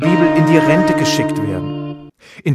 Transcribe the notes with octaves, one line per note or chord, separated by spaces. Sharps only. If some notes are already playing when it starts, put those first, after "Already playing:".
D3 D#4 F4 D#5